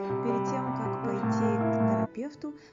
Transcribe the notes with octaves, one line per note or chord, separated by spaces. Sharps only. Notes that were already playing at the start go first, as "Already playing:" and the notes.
Already playing: G3
C3
G3
C3
C3
C3
A#3
A2
A#3
E4
A2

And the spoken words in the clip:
перед тем, как пойти к терапевту,